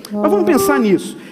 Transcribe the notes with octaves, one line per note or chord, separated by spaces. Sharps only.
G#3
G4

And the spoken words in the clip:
Mas vamos pensar nisso.